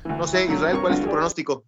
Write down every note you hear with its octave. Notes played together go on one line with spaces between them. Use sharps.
D2 E3
E4
A#2 D3 F#3
G2 A#4 C#5 C#6
G2 D3 F4 F#4
D4 G4 G#4